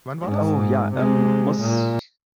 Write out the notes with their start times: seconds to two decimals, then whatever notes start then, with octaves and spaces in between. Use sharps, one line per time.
0.21 G#2
0.95 C3 G#3
1.60 A#2